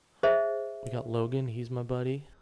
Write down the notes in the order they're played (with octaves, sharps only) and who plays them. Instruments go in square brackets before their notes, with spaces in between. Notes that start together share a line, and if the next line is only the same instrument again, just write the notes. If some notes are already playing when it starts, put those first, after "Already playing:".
[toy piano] G#4 C5 D#5 E5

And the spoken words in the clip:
We got Logan. He's my buddy.